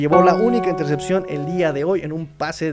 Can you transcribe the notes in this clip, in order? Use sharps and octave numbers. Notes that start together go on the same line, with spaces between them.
F#3 C#5 F#5 C#6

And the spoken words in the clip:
llevó la única intercepción el día de hoy en un pase